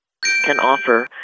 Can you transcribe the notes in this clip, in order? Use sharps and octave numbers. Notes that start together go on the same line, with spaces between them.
G6 A#6 D7